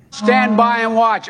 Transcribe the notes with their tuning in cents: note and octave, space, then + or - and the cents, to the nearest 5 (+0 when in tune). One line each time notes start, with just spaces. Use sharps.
G#3 +35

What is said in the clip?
Stand by and watch.